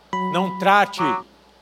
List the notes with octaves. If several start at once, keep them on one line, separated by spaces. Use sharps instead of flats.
F#3 B5
F#3 D6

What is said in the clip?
não trate